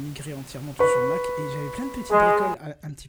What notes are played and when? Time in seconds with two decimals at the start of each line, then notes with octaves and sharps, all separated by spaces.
0.79 B4 C#6
2.11 G#3